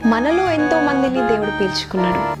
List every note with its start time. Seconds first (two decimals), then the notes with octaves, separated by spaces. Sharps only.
0.02 D#4 G#5
0.29 F5 G#5 D6 D#6
0.57 B3 C#5 F#5 G#5
1.15 F4 G#4
1.42 D#4 G5
1.96 D4 E4 F4 A#4 D5